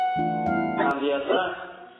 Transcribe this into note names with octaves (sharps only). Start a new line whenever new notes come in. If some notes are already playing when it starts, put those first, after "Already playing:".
Already playing: F#5
E3 A3 D4 F4
G3 B3 E4 F5